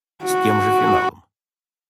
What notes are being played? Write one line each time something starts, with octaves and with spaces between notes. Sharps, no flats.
F#4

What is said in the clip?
с тем же финалом.